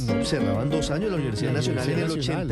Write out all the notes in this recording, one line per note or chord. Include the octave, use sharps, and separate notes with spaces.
A#3 C#4
D#3
A#3 C#4
D#3
A#3 C#4
D#3
G#3 D#4
D#3
G#3 D#4
D#3
G#3 D#4
D#3
G#3 D#4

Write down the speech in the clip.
No, cerraban dos años. La Universidad La Nacional en el Universidad Nacional.